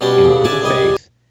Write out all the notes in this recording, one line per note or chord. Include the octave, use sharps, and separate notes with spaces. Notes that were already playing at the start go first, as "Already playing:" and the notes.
B2 G3 C#4 D4 G5
A1 C#3
D4 D5 E5 G#5 A5
C2 G3 D#5 G#5